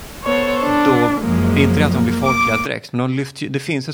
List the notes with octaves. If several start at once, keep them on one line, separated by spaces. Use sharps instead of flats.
B3 A4 C5 C#5
D4
F#2 F3 G#3 A#3
A#3
D6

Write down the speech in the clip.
Då inte det att de blir folkliga direkt, men de lyfter, ju- det finns ju